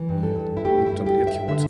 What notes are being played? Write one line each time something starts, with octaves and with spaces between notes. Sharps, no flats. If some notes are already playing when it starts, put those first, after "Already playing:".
Already playing: E3
G2
A4
G2
E4
A3 G4
E4
G2
G4
G2
E5
D3 E5